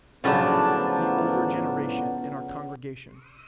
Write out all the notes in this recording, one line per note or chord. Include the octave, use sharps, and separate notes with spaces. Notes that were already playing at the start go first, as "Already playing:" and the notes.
A2 C#3 F3 F#3 B3 D4 A5